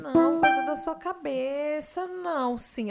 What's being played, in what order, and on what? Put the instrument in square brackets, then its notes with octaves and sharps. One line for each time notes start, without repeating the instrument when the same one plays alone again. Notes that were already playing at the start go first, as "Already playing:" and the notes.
[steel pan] E4
G5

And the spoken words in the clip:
Não, coisa da sua cabeça. Não, sim.